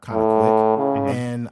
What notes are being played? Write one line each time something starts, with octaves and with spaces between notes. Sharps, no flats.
A2
C#3